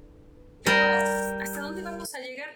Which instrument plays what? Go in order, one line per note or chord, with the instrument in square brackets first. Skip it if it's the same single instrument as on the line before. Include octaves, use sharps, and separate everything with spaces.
[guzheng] G3 A#4